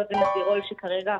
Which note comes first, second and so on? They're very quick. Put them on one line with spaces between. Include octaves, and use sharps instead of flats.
G5 B5 D5 C#6